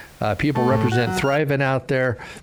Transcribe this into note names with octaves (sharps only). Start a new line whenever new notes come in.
A3
A2
F#4
F#3
F6